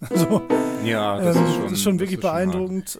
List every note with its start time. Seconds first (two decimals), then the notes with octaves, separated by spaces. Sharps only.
0.11 B3 E4
0.50 C3 B3 D#4 A4
1.34 B2 E3 F3 A#3 C4